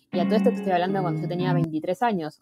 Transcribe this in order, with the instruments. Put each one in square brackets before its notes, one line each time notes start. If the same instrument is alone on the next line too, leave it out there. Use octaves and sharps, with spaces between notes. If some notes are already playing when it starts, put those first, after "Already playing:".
[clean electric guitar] G3 A3 C#4 F#4 C5 F#5
G#4
D#2 D#4
D#3 C4